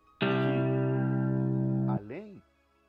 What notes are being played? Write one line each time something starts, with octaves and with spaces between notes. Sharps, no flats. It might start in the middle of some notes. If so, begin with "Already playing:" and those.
C2 G3